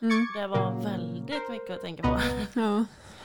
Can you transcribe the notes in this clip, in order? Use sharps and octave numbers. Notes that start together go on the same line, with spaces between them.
C#6 D6 G#6 A6 C#7
A#2 C#3 F#3 A#3
A#4 C5
C#2 B2 B3 B4 D#5 A#5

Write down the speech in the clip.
Mm. Det var väldigt mycket att tänka på. Ja.